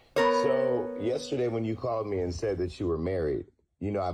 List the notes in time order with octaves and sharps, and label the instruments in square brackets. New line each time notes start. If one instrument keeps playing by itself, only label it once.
[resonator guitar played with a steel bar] B3 A#4 C#5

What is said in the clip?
So yesterday when you called me and said that you were married, you know, I